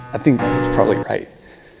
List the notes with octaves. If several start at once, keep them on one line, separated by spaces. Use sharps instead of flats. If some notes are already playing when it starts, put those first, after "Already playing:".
Already playing: B2
A#2 F#3 B3 D4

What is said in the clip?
I think he's probably right.